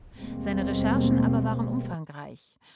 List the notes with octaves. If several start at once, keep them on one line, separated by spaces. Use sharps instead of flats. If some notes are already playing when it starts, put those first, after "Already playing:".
D#2 B2 G3 G#3 A#3 C4